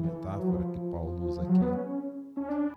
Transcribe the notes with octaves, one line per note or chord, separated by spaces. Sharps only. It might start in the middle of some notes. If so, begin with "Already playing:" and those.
Already playing: E3
F#3
F3
F3
F#3
B3
C#4
C#4
C#4
D4